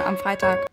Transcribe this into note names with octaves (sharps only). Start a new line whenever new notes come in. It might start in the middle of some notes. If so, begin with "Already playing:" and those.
Already playing: C#5
C#5